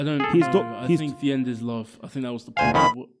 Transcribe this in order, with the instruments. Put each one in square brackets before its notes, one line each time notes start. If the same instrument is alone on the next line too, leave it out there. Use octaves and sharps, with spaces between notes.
[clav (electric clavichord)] G#4 A4
F4
[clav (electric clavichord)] D2 C5 F5 [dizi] G#5
[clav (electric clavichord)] F2 D#3 C#4 [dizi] B5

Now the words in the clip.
I don't his know. doc- I his- think the end is love. I think that was the point of what